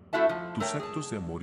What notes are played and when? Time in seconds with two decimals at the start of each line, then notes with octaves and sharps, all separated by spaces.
0.13 A3 E4 F#4 E5 A5
0.29 F3
0.60 A3 A#4 C#5 G5
0.80 G#4 A5